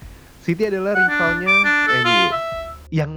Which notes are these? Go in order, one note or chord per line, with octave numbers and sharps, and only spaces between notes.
F#5
D4
D6
D4
A4
F4
E5